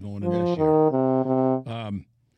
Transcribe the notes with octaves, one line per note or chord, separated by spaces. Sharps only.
F3
D#3
C3
C3